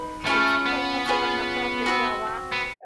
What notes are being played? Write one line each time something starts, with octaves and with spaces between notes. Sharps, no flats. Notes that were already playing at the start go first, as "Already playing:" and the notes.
Already playing: D#4 B4
A3 C#4 F4 G#4 B4
B3
C#4 F4 G#4 B4
C4 D#4 F#4
B3